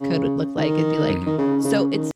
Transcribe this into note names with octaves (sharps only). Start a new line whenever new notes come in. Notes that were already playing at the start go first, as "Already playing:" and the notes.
Already playing: C#3
D#3
D#3
C#3
C#3
D#3